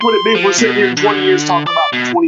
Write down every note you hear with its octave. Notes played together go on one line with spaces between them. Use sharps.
C6
F3
B2
D3
D5
B2